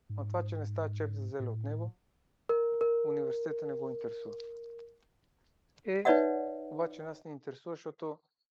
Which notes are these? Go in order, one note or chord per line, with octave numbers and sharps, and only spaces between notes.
G#2
A2
A#4
A#4
D#4 B4 C#5 D5 E5 F#5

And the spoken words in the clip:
А това, че не става чеп за зеле от него, университета не го интересува. Е, обаче нас не интересува, защото